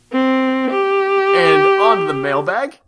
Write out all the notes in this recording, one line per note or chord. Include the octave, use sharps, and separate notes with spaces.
C4
G4